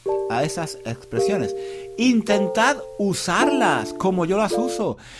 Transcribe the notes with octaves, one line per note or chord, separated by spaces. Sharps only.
G4 A#4 D5 A5
G4 A#4 F5
A4 C5 G5 A#5
D4 F4 A4 E5 A5
F4 A4 D5 F5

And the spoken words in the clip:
a esas expresiones. Intentad usarlas como yo las uso